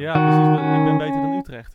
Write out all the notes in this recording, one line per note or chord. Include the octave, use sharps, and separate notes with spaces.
D#3 F#4
C#4